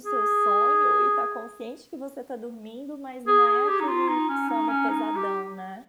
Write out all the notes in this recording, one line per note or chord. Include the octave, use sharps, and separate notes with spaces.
G#4
G#4
G#4
G4
D#4
F4
D#4
C#4
D#4
C#4
D#4
G4